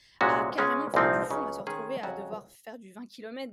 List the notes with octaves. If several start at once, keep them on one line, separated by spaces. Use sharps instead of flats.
C2 A#2 G#3 C#4 F#4
C#3 G#3 C#4 F4 G#4
C2 A#2 F3 C4 D#4
C#2 C#3 F#3 C#4
D#3 G#3 C#4 G#4
F2 C#3 F#3 C#4 F#4